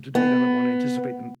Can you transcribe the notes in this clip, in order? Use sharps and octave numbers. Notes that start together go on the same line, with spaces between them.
B3